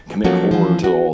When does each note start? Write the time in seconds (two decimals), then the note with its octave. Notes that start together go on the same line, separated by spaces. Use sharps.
0.24 F3 F#3 A3 A#3 C#4 F#4
0.51 E3 F3
0.84 F#4